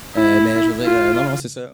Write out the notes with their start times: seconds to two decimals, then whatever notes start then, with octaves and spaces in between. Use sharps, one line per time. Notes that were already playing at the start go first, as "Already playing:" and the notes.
0.16 E4
0.85 F4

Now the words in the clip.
Euh, mais je veux dire, non, non, c'est ça.